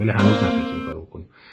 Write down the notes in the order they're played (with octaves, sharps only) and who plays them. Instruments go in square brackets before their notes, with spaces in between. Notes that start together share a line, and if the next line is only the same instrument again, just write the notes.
[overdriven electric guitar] A#3 [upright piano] C4 C5